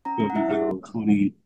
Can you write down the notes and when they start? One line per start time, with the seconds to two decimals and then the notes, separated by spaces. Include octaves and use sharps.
0.05 C#4 A#5
0.20 C#4
0.30 F#5
0.35 E4 E5
0.51 G#4